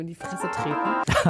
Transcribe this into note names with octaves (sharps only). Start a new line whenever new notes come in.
C#4 G5
A4 A#4 C6 E6
A#3 F4
D#4 E4 G5 E6
C4 F5 G5 E6